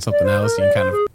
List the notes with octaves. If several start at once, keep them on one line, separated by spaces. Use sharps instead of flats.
D5
C5
A#4
D5
C5
G#4